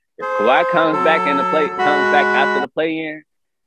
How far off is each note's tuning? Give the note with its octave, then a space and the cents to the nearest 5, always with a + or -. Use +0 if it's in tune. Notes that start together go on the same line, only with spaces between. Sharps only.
G#4 +35 C5 -10
F#3 -15 A4 +10
G#3 +0 F#4 +0 B5 +0